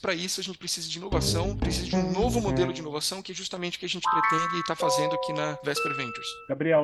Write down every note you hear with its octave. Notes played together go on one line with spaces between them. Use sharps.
C2
G#2
G#1
B1
F#3
A#1
C3
A5 B5 C6 D#6 E6 G6
C#6 E6 G6 A6 B6 C#7
C5 F#5 B5
A#4 E6 E7